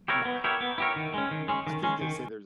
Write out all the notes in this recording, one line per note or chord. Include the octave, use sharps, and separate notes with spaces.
E4 G4 A#4 C#5
B3
E4 G4 A#4 C#5
B3
E4 G4 A#4 C#5
D#3
G#3 C#4
D#3
G#3 C#4
D#3
G#3 C#4
D#3